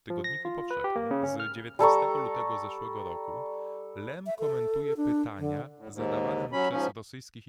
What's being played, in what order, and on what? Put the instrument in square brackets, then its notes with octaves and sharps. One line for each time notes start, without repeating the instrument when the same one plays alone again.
[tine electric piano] F3
A#6
F4
B4
G4
A#3
C#3
C#4
F6
[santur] G3 A4 A#5 C#6
[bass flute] E5
A4
D4
D3
[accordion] A2
D#2 G#2
F#3 C#4 B5
G#2 F3 C#4